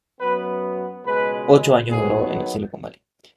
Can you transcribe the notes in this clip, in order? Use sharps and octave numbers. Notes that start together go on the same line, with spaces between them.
F#2 F#3 B3 B4
C#2 B2 G#3 B4
D#2 D#3 F#3 B3 G#4